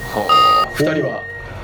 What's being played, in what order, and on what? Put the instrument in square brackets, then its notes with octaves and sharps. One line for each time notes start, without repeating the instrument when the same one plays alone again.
[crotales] D#6